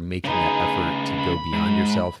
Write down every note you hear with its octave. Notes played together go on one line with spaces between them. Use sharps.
C#3 D#4 G#4 B4
B5
G#2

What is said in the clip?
making that effort to go beyond yourself.